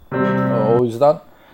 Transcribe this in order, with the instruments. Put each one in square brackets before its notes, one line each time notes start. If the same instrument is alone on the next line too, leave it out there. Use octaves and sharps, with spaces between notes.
[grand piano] C3 G3 C4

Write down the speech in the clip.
O yüzden